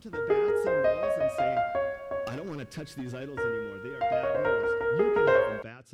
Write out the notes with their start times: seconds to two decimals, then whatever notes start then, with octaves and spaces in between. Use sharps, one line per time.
0.13 A#4
0.30 G#4
0.48 A#4
0.67 C5
0.84 D#5
1.03 C#5
1.20 D#5
1.38 F5
1.57 F5
1.75 C#5
2.11 C#5
3.37 A#4
4.01 F5
4.12 D#5
4.23 C#5
4.34 C5
4.45 A#4
4.63 A#4
4.81 A#4
4.99 G#4
5.16 A#4
5.27 C5
5.35 C#5